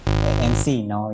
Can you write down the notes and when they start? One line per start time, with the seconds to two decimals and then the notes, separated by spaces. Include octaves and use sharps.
0.07 G#1